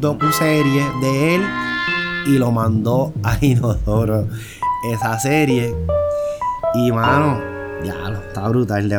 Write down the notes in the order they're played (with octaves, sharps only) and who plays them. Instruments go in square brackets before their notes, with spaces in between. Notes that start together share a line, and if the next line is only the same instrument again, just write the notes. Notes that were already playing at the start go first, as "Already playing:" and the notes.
[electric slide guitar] D#3 G#4 B4 [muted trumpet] E5 [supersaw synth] C6 [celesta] E6
[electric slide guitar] B2 D#4 [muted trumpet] F4
[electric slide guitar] F3 [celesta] E7
[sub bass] G2
A2
D#3
G#2
F1
B2
A#2
G#1
G#2
A2
[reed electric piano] B5
G5
A#4
E2
D5
B5
E5
[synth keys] F#2 G#4 E7 [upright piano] D4 A#4 [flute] C#5 [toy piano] B5